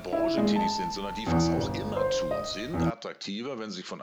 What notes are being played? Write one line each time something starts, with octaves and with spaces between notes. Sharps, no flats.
E4
G#3
A5
E2
G1
C5
D#5
E2